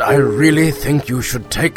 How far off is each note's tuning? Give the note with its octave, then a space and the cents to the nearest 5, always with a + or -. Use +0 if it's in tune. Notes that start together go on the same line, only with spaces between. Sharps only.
D4 +0 G#4 +5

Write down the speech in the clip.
I really think you should take